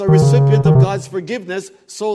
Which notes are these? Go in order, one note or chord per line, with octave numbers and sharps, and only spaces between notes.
D#3
C#3
D#3
C3